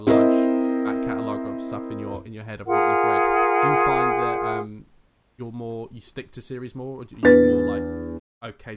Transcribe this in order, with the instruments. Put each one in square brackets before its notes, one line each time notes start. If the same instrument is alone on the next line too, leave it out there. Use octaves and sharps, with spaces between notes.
[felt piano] C4 E4 A#4 C5 D#5
[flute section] F4 G#4 A#4 F#5
[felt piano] E2 A6 [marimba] D4 B4